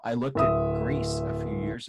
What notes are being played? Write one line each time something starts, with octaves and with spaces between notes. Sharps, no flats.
D1 E5 D#6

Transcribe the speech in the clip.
I looked at greece a few years